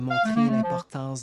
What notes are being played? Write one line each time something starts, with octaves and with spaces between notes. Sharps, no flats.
F5
A3
A#3
A3
F3